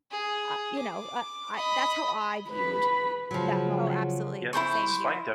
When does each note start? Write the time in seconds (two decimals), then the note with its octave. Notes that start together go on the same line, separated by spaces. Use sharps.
0.11 G#4
0.78 D6
1.56 D#5 B5
2.49 B4 B5
3.31 C#3 F3 F#3
4.53 E4 A4 C5 C#6